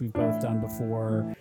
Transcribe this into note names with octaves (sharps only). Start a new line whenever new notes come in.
D4
A2 E3 E4
A2 E3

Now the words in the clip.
we've both done before,